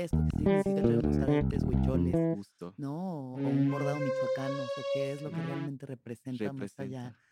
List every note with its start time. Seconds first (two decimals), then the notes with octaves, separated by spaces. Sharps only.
0.13 D#2
0.33 D#1
0.46 G3
0.66 G3
0.84 A#2
1.04 D2
1.28 D3
1.41 C2
1.54 D#1
1.73 C2
1.94 F2
2.13 E3
3.33 C#3
3.66 C5
4.36 C#5
5.30 E3